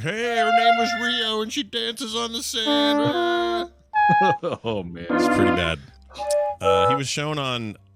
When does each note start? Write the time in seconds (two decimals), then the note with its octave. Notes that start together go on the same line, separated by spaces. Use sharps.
0.20 F5
0.79 A6
2.67 D4
3.13 F4
3.95 G#5
5.10 B3 D4 D#4 F4
6.18 D5 G#5
6.64 B4 D5 G#5 E6